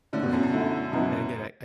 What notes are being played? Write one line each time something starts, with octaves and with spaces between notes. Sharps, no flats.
A2 D3 E3 A3
B2
F#2
F#2
D3 A3 E4
F#2 B2 F#3 B3 E4